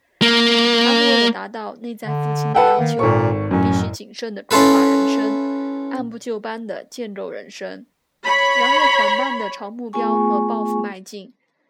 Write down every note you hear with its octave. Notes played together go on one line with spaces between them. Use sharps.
A#3
D3
A4 B4 F#5 G5
D#3 A#3
G#1 A#2 A4 C#6
A1 F#2 C#4
C#4 E4 F4 A4 B4
C#5 B5
A3 B3 F4 G#4 G#5 C#6